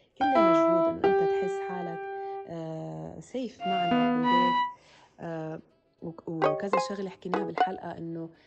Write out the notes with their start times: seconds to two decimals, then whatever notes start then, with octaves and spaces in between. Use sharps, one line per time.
0.21 G5
0.35 E4
1.04 G4
3.61 F5
3.91 B3
4.25 B5
6.42 G4 C#5 D#5
6.73 C5 G#5
7.34 E3 G#4
7.58 F5 F#5